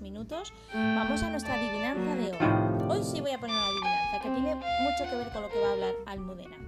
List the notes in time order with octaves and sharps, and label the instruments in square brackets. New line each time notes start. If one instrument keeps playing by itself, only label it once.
[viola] A3 G5
D5 A5
F#3 A#3
[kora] A2 C3 D#3 F3
[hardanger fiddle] D6
G#5
C4
F5
F#5
A#4